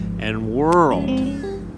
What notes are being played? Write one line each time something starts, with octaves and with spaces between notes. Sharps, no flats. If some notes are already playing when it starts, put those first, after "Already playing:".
Already playing: G#1 G#2 F3 G#3
G#1 G2 F3 G#3 C#4
C4
C#4
G4